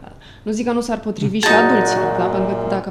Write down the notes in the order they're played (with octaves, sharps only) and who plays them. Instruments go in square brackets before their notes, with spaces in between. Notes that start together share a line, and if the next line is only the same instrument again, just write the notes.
[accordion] F#2 A#2 [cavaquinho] D#4 A5 [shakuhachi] F#4 [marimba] G#4